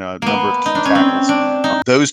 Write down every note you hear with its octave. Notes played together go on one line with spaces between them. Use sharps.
A#3 B3
D#4
D4
C#4
C4
D4
D#4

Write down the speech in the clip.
a number of key tackles. Um, those